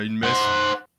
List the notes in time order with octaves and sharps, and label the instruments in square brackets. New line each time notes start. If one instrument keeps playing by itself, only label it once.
[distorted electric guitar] C5 F#5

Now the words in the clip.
à une messe.